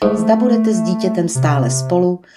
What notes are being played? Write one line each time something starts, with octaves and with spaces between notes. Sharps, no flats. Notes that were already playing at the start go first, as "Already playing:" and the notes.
G#2 A3
C3